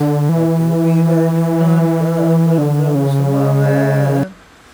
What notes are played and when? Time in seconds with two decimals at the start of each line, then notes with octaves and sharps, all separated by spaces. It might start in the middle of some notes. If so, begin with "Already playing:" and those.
Already playing: D3
0.29 E3
2.58 D3
2.95 C#3